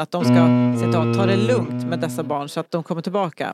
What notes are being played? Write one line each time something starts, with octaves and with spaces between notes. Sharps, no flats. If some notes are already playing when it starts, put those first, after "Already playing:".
B2
A#2
B2